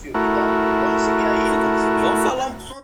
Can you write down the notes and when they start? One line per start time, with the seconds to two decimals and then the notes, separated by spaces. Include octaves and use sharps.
0.15 A3 E4 F#4 A#4